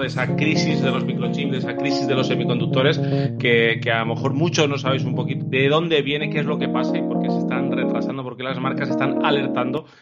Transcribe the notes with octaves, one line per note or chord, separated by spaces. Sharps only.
A#2 D#3
C#3 F3
C#3 F3
D#3 G#3
F3 A#3
F3 A#3
F3 A#3
C#3 F3
D#3 G#3
F3 A#3
G#3 C#4
C#4 F4
C#4 F4
C#4 F4
A#3 D#4
D#3 G#3
C#3 F3
C#3 F3
A#2 D#3
C#3
C#3
C#3
A#2
C#3
A#2 D#3
A#2 D#3
A#2 D#3
C#3
A#2 D#3
C#3 F3
D#3 G#3
D#3 G#3
F3 A#3
F3 A#3
A#3 D#4
A#3 D#4
C#4 F4
F3 A#3
F3 A#3
D#4
G#3 C#4
C#4 F4
A#3 D#4
G#3 C#4
C#3 F3
A#3 D#4
G#3 C#4
A#3 D#4
C#4 F4
A#3 D#4
G#3 C#4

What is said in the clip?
De esa crisis de los microchips, de esa crisis de los semiconductores, que, que, a lo mejor muchos no sabéis un poquito de dónde viene, qué es lo que pasa y por qué se están retrasando, por qué las marcas están alertando